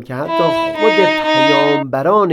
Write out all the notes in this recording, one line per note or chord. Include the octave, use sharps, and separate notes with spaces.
E4
D#4
D#4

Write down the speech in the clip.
که حتی خود پیامبران